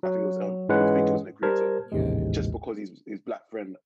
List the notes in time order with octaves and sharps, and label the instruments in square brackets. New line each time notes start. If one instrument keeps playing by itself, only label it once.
[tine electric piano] F#3
G#2 E3 G#3 C#4 B4 F#5
G3 G4 A#4 C5 A5 G#6
A1 D#2 G#2 C3 G#3